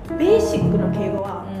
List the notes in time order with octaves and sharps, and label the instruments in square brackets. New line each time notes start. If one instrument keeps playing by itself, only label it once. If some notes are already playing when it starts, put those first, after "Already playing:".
[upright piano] E4
G#3
G#3
[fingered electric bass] G3
[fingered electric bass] C#3 F3 [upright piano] G#3
[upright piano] E4
G#3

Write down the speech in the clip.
ベーシックの敬語は